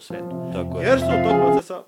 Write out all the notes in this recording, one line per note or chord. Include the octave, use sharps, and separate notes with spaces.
F3
C3
F2
C3
F2
E5
F3 F4 F5
C#3 G#4 G#5